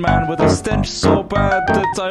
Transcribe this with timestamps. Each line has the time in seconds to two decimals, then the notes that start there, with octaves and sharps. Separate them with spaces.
0.07 G1 F#5
0.40 F#2 D#3 A3 D#4
0.71 G1
1.03 F#2 D#3 A3 D#4
1.35 G1 D#5
1.52 F#5
1.68 F#2 D#3 A3 D#4 G5
1.84 A#5